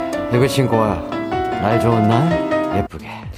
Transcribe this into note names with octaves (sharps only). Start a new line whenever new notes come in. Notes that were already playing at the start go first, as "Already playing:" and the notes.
Already playing: C#2 C4 E4 F4 E5 F5
D4 D5
G#3 C#4 C#5
B2 D4 D5
C2 E4 E5
F#4 F#5
A#3 F4 F5
E4 E5
F3 F4 F5
E4 E5
C3 D#4 D#5
D#4 D#5
A2 F4 F5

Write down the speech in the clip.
이거 신고 와요. 날 좋은 날 예쁘게.